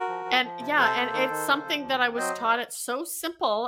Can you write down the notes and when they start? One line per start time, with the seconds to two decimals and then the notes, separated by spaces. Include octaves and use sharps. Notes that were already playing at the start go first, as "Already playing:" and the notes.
Already playing: F#4 A#4
0.08 F3
0.25 F3
0.43 F3
0.60 C3
0.77 C3 A4 C5
0.96 A#3
1.13 D#3
1.30 D#3
1.47 C#3
1.65 F3
1.82 D#2
2.00 C4
2.17 F#3 C5 D#5
2.35 D#2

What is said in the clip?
And yeah, and it's something that I was taught. It's so simple.